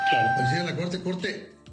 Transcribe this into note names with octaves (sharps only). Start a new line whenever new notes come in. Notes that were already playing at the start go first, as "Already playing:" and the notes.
Already playing: G5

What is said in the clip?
Claro. Para decir a la Corte, Corte,